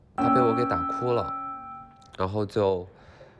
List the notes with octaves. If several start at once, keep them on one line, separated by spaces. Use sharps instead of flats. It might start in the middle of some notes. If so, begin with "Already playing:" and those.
A#3 C#4 G5 E6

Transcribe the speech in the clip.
他被我给打哭了，然后就